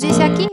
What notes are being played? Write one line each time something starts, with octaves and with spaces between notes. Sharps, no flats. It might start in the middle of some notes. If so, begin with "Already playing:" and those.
Already playing: F3 G#3
A#1